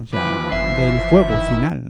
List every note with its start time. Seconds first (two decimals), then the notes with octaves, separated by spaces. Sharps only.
0.13 E3 F3 B4 D6
0.52 G1 E5 C7
1.29 D#3 E4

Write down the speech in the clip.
o sea, del juego final,